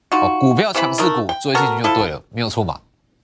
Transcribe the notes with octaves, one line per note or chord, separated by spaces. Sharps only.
D#4 F4 F#4
C3 E3 F4 B5
A3 D#4 A#4
G5
B3 F#4 A4 A#4
F3 E4 A4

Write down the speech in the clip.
哦，股票强势股追进去就对了，没有错嘛。